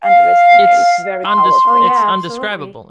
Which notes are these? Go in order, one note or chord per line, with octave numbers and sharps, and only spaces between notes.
F5
C6